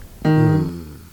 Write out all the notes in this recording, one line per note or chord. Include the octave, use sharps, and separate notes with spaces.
D#3